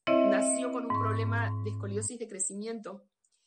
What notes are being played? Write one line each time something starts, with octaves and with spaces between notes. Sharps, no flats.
C4 E4 C#5 D#5 E5
G#2 C#6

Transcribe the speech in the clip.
nació con un problema de escoliosis de crecimiento